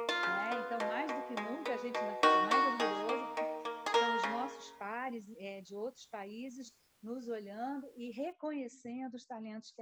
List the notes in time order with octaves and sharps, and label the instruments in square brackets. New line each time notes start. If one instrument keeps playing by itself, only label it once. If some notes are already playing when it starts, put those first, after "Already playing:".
Already playing: [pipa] A#3
F4
C#3
B3
B2
B2
G#3
B3
B2
D#3 F#4
A#3 F#4
D#3 G#4
A#3
D#3
A#3
G#4
A#3 A#4
C#3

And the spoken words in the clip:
não é? Então, mais do que nunca a gente ainda fica mais orgulhoso porque são os nossos pares é, de outros países nos olhando e reconhecendo os talentos que